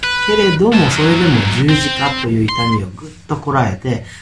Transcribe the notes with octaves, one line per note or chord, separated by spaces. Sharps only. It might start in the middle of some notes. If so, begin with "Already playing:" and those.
B4
C4 A5
E2 F#3
C4
C6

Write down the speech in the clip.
けれどもそれでも十字架という痛みをぐっとこらえて